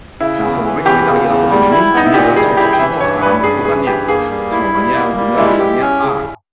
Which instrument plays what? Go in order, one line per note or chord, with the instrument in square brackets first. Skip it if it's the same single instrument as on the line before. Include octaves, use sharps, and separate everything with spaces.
[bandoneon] C#3 [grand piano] E4
[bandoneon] E2
E3
[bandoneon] E2 [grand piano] G4
[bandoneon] C#3
E2
G3
E4
[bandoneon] B3 [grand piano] D#4
[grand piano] E4
[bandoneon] A#2 [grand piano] G4
[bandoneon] G3 [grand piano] G#4
[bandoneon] E4 [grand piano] G4
[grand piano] G5
[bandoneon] E3 [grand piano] E5
[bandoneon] G2 [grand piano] C#5
[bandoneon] G3 [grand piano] B4
[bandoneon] G2 [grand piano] G#4
[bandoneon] E3 [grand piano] G#4
[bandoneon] G2 [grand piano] G4
[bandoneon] A#3 [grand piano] G#4
[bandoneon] G3
E4
G3
A#3
G3
[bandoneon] G#3 [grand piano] E4
[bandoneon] G4
C#4
C#3